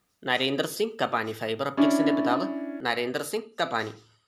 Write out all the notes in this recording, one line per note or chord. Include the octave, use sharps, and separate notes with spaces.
C#4 D4 E4